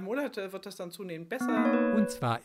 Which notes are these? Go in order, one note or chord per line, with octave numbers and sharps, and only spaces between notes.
B3
D#4
A#3
C#5
B4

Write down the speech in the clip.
Monate wird das dann zunehmend besser. Und zwar